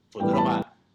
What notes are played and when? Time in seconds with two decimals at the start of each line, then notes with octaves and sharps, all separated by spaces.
0.20 A2 E3 G3 B3 G5
0.33 B5
0.38 A5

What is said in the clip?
否则的话，